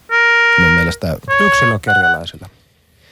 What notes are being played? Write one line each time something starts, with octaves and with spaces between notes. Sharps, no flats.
A#4
C#5
F#5
F#5